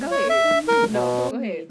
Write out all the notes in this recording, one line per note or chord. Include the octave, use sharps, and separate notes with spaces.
C#5
E5
A#4
B2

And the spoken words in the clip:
go ahead. I'm so mean. No, I'm so go ahead.